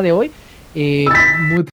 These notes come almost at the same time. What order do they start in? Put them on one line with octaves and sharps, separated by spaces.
E6 A6 B6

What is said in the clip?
de hoy. muy